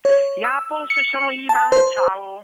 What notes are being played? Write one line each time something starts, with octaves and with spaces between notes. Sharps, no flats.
C#5
E6
C#7
A5
C5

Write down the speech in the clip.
Iapos, sono Ivan, ciao.